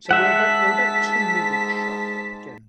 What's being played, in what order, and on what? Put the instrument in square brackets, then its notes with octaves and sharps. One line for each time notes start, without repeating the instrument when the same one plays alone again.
[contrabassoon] G#2 [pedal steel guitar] E5 F#5 [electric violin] A5 B6